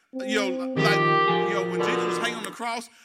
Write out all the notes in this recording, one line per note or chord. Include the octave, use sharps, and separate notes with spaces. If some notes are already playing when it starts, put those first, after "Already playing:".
C4
D#3 F3 G4 A#4
F3 G#4
B2 D3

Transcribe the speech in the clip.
you know, like, you know, when Jesus was hanging on the cross,